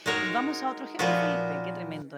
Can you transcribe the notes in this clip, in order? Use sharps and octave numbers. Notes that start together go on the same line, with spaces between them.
G#3 D#4 F#4 A#4 C#5
A#2 F3 B3 F#4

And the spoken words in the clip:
Y vamos a otro ejemplo, Felipe, qué tremendo.